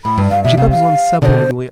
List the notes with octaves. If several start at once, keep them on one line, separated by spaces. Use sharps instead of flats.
A2 B5
G2
G2 F5
B2 E5
C3 F5
F5
B2 D3 C5 D5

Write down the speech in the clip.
j'ai pas besoin de ça pour me nourrir.